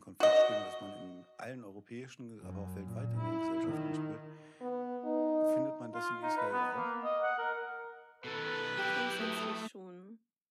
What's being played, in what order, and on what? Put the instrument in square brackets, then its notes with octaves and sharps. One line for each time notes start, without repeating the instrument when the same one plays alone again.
[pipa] F#4 D#5
[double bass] F#2
A#2
E4
D#3
[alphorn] B3
D#4
[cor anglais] F4
D#4
B4
B3
A#3
D#5
F#5
A#4
[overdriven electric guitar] B2 D#3 [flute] A4 [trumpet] B4
[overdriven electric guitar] F#3 E4 [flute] G4
[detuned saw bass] A3 [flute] D#6